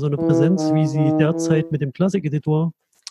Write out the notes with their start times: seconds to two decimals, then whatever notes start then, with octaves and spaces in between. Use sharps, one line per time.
0.18 E3
0.55 D#3
0.94 D#3
1.31 E3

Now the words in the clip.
so eine Präsenz, wie sie derzeit mit dem Classic Editor